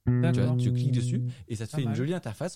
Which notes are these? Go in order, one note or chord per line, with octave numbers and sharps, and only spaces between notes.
B2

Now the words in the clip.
Tu vois, D'accord. tu cliques dessus et ça te fait une jolie interface.